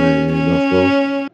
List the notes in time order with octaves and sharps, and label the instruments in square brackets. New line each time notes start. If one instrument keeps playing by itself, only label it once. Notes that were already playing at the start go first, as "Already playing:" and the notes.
Already playing: [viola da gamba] C#4
C#4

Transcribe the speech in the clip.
del off-road